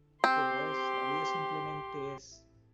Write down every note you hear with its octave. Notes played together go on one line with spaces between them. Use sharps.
C4 G4 C6